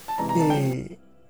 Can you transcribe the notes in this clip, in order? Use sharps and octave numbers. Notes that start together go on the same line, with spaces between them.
A5
C3 E3 G#3 A#5
A#5
A5
C#3 F3 G5